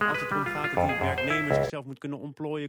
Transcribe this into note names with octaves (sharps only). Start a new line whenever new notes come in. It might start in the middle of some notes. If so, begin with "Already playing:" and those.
G#3
B4
G3
F4
F4
F2
G#4
F#2
C5
E4
C#2